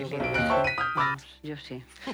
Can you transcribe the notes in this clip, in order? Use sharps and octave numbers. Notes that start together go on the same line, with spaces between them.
B1 D7
D#2 D#5 G5 F#6 D7
C5 C#5 E5 G5 A5 C#6
B6 D#7
D#6 F6 G6
B5 D6 E6 F6 A6 A#6